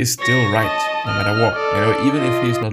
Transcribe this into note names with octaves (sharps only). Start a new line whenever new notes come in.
C#5 A#6
D#5 A5
D#5 F6
A4 D5
F4 D#5